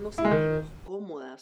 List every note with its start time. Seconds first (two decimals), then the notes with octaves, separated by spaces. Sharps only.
0.18 E4
0.25 G#3
0.31 D#3